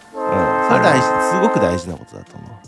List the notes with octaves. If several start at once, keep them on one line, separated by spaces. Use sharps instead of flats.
C4 D#4 A4 C5